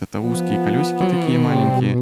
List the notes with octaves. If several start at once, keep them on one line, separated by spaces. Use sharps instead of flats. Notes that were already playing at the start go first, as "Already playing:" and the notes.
F3 B3
G3 C4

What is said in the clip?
Это узкие колесики такие М, маленькие.